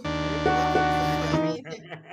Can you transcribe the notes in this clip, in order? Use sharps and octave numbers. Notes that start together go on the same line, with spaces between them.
D#2 D4
F#4
F#4
E3 D#4